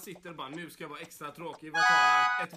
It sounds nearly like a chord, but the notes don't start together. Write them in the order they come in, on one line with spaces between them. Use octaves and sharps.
G#5 F#6 D#6 F#5 B5